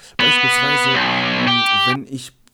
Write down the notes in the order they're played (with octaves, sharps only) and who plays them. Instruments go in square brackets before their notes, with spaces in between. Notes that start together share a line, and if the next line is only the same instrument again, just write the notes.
[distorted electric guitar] B3
B1
G4